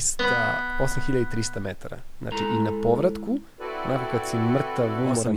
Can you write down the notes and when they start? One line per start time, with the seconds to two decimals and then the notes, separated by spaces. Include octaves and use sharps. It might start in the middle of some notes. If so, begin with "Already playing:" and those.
0.19 B3
2.32 G#3 E4 A4 A#5
3.60 C4 E4 F#4 A4 B4 D5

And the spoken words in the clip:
8300 metara. Znači i na povratku onako kad si mrtav, umoran.